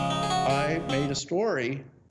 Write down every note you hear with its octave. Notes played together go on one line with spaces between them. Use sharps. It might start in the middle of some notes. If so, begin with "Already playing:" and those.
Already playing: C#3 F3 G#3
D#4
G#4
F#4
G#4
C4